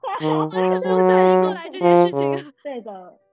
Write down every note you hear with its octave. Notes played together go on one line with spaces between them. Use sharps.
D#3
F#3
F#3
F3
C#3